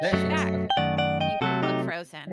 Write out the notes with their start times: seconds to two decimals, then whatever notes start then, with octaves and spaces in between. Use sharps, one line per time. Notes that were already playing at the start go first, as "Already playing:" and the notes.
Already playing: D#5 G5
0.13 F#2 F#3 A3
0.70 G5
0.77 F#2 D#3 A3 D5 F#5
0.98 D5 F#5
1.20 D#5 G5
1.41 C3 F#3 A3 F#4 A4
1.63 D#4 G4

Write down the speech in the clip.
There She's she back. is. Okay. you did look frozen.